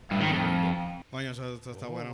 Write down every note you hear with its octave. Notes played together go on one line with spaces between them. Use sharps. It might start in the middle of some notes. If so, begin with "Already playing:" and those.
G2
D#3
F2